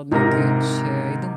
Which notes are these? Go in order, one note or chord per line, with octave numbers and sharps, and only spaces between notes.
G#2 C3 A#4 A#6